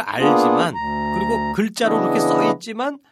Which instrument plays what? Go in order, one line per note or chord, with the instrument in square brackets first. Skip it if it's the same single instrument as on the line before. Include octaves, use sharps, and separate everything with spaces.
[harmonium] A#3 B3 D4 F4 G#4
D2 A#5
C#3 E3 B3 D4 E4 D#5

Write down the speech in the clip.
알지만 그리고 글자로 그렇게 써 있지만